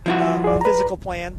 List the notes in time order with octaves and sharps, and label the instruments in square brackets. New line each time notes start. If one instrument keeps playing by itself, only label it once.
[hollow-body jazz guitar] F3 E4 F#4
[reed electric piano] G#4 D5
B4 A#5